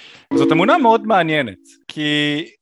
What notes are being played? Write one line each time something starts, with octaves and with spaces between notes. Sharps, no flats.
C#4 E4 A#4